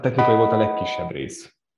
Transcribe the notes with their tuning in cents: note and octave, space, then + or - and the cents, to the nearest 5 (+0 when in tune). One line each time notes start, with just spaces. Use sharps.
D#5 +0 F#5 +20 B5 +0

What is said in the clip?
technikai volt a legkisebb rész,